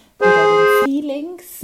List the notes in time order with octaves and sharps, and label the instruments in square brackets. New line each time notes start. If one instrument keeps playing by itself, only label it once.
[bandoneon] G#4 C5